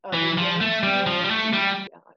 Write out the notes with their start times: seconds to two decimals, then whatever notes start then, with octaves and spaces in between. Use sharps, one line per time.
0.13 E3
0.38 F3
0.61 A3
0.83 G3
1.07 F3
1.24 G3
1.30 A3
1.53 G3